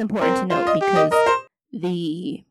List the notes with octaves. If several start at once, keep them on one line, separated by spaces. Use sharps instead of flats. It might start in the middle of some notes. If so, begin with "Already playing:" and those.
C4 A#4
F4 C5
D#5
G4
D#5
A#4 D#5
C5